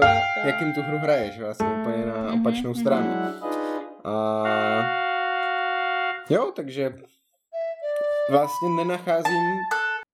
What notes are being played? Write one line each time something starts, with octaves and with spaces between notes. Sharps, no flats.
F5 G5
A3
F#3 G#3 D4 E4 E5 F#5
D4 D#4 F4 G#4 B4 D#5
F#4 F5
E5
D5
B5
A5
A4 F#6